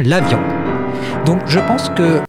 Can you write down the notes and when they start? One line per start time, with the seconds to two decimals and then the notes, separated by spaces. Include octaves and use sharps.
0.19 G1 F2 C#3 E3 F5
0.65 C2 B2 G3
1.11 F#1 F2 C3
1.57 G1 F2 C#3 E5
2.03 D3 F#3